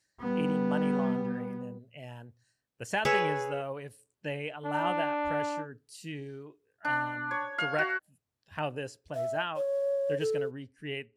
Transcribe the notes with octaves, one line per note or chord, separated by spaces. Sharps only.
G3 B3
G#4 B4 C#5 E5
D4
D4
C#5
F5
F#4
E5
C#5
A4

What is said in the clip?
aiding money laundering. And and the sad thing is though, if they allow that pressure to um, direct how this plays out, they're just going to recreate